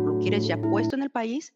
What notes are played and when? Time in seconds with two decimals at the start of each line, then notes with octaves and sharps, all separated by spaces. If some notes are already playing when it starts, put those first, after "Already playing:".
Already playing: A2 F#3 D4 F#4
0.09 A3
0.26 A2
0.45 A3
0.63 A3 E4